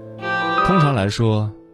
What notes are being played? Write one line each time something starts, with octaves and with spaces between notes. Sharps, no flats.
F3 G4
G3 E4 D#6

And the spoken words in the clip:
通常来说，